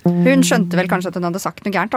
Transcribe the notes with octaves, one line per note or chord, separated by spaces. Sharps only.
F3